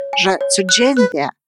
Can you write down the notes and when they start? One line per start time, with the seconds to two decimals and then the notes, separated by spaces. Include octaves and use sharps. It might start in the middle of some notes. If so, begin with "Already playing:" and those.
Already playing: C#5
0.13 G#5
0.41 C#5
0.69 F#6
0.97 B4 F#6